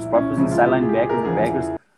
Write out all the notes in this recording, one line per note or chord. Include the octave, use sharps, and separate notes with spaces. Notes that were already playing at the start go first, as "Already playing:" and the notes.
Already playing: C2 A#2 F3 E4
C#4
C#2 C#3 F3 E4
F4
G4
G#4
G4
G#4
A#4
E2 C#3 F3 G#4
E4